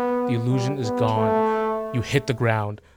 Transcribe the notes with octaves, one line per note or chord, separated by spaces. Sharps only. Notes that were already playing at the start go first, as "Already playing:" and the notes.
Already playing: B3
G3
B3
A3